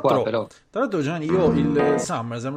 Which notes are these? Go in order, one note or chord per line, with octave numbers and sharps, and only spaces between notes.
E2 A#2
A#3
F3 B3 D#5